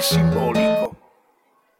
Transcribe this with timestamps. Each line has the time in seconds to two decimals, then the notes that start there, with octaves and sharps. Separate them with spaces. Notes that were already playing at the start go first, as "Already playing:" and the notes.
Already playing: C#5
0.11 E2
0.32 A3
0.54 A3 D#5